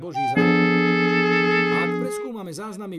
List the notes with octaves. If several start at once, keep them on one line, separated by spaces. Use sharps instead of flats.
G5
F3 B3 D4 G#4 A4